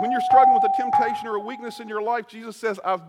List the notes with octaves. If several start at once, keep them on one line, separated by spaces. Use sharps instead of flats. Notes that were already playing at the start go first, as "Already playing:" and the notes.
Already playing: F#5
G5
G#5